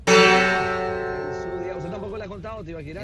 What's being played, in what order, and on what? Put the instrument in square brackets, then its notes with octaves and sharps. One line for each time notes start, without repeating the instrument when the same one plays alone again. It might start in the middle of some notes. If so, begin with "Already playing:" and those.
[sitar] C3 F#3 A4